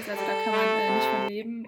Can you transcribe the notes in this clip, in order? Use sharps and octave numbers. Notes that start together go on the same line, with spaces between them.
G3 A4
A3
C3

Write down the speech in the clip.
ist. Also da kann man äh, nicht von leben.